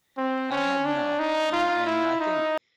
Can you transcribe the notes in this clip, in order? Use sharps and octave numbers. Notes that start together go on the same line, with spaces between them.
C4
C#4
D4
D#4
F4
E4
D#4